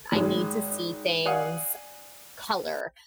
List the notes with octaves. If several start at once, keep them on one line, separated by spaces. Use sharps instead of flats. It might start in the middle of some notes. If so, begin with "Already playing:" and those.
G#1 G#3
D5 F5 F#5 G#5 D#6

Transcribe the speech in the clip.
I need to see things color.